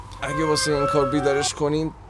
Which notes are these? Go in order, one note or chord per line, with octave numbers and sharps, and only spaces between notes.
C5
C#5 E6
F#4 G4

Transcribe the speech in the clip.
اگه واسه این کار بیدارش کنیم